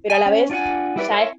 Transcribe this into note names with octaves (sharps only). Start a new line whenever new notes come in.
G#5 A5 D#6
C#4
D4 F4 D5 F#5 G#5
G3 E4 B4 D5
A#4 C#5 E5 C6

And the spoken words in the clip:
pero a la vez ya es